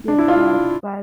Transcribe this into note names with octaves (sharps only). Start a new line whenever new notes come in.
D4
E4
F4